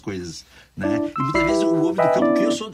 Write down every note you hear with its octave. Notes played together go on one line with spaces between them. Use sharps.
D4 E4 D5
C6 E6
B1 E4 D5 B5 E6 C7
E4 G4 B4
B4 D#5 E5 G5 G#5 B5
B3 C#4 D4 E4 D5